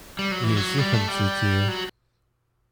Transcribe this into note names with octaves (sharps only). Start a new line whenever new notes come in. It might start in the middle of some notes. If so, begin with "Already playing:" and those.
G3
F#3
E3
F#3
G3
A3
G3
F#3